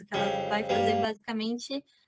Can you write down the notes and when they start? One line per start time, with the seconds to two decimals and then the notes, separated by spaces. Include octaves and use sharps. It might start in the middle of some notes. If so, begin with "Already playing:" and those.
0.14 F2 C#3 G3
0.69 G2 G3 A#3